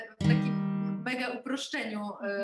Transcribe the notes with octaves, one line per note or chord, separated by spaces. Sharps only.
D#3 G3